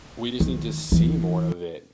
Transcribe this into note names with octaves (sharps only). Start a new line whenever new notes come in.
D#3
E3